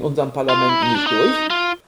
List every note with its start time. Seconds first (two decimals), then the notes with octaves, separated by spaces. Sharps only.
0.49 F4
0.69 E4
0.82 D#4
0.95 D4
1.07 D#4
1.50 F4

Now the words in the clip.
unseren Parlamenten nicht durch.